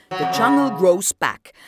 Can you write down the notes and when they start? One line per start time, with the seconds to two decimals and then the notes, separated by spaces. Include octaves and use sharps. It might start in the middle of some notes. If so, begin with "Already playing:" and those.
0.11 F#3
0.22 F2
0.34 C#3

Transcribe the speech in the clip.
The Jungle Grows Back,